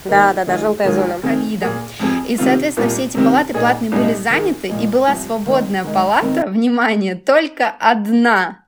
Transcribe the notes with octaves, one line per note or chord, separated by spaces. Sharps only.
D#2 D#3 A#3 D#4 A#4
D#3 G#3 F4 G#4
G#2 D#3 A#3 F4 G#4
D#3 C4 G#4
A#2 A#3 G#4
F2 F3 C4 G#4
C3 D#3 C4 F4
C2 A#2 A#3 F4
C3 D#3 C4
A#2 A#3 D#4 G#4
C2 A#2 G#3 D#4
D#3 A#3 G#4
A#2 F3 G#3
C2 C3 F3
D#2 D#3 C4 D#4 A#4
G#2 D#3 G#3 D#4
D#3 C4 D#4 A#4